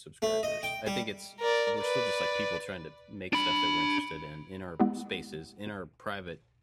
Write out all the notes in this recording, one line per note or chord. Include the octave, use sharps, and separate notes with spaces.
A3
D#5
G5
G3
A#4 D5
B4 D5
D4 B5
G#3 B3 E4 G4